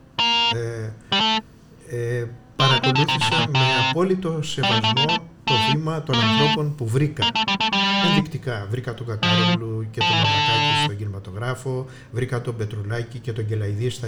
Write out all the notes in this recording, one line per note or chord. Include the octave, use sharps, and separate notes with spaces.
A#3
G3
A3
C4
A#3
C4
D3
C3
A2
C3
A#2
C3
G3
A3
A3
A#3
A3
A3
A#3
A3
A#3
A3
G3
A3
G3
F3
F3
E3
D3